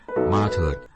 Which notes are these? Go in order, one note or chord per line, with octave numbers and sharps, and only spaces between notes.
B4
B1 B2 F#3 A4
B4